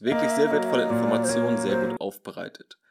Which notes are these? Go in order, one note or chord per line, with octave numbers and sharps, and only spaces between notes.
E5
A#3 D#5
E5
E5
F#3 D#5
E5
D#5
A#2 D5
C5
A#3 C#5
F#3 C5